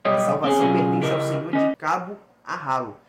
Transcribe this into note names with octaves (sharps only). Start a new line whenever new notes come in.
B1 G3 G4 C#5 D#5
C4 C#4 G#4
B2 F#3 C#4 F4 G#4
C#3 E4 G4 A#4 D#5 A5
C#4 D#5